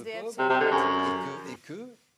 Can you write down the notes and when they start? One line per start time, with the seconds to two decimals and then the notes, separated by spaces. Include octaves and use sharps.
0.39 C3
0.50 C3
0.61 D3
0.72 F#2